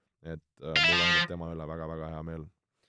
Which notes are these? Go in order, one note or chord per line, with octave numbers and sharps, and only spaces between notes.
F4
E4
F3